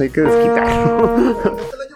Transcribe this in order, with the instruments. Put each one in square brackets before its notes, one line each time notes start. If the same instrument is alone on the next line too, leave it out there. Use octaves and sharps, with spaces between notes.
[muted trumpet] A#3 [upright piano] A#4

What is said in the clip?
hay que desquitarlo.